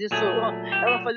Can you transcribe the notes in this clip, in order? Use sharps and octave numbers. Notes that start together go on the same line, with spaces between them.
A#2 F#3 A3 G#4
G4
F#4